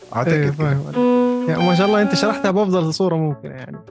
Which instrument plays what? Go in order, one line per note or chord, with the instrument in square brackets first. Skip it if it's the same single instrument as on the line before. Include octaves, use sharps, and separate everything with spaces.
[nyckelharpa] B3
G5
C#4